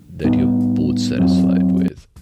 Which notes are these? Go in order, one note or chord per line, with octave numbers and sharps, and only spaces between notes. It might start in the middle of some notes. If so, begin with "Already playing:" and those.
A2 G3 B3 D#4
F#2 F#3 C4